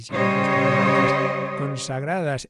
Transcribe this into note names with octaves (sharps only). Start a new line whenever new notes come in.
C#3 G3 C5 C#5 D#5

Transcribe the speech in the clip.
si no, pues también hijas consagradas,